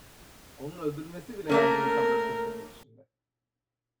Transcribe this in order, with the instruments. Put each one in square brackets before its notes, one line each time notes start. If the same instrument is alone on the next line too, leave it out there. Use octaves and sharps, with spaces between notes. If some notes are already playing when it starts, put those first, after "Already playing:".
[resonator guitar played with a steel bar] A3 A#3 C#4 [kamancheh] A#4